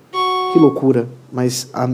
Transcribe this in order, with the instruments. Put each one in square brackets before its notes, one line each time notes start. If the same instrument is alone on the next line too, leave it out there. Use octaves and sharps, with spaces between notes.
[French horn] F#4 [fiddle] C#6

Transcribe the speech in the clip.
Que loucura, mas